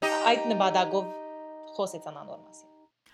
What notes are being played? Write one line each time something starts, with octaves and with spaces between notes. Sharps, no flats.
D#4 G4 D#5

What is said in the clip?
այդ նպատակով խոսեցան անոր մասին։